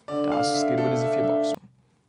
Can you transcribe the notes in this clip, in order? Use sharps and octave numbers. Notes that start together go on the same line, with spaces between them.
D3 D5
F5
D3
E5
A3 A4
E5
D4
E5